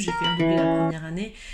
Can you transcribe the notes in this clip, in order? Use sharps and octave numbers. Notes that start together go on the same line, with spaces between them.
A#4
B5
E3
C#4